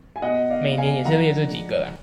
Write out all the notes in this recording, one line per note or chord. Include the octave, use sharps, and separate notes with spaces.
G#5
B2 D#5 F#5
D5 F5
G#3 D4
F5 G#5
F3 F#5 A#5
G#3 D4